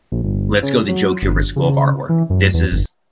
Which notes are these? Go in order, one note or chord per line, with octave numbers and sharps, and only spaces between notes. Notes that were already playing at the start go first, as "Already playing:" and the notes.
A#1
G1
C#3
F#3
G1
C#3
E3
F#2
E2
G1